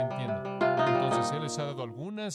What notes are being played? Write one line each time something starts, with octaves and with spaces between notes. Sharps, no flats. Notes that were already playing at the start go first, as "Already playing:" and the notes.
Already playing: C3
G3
C3
G3
C3 F4
C3 D#4
F4
G3
A#2 D#4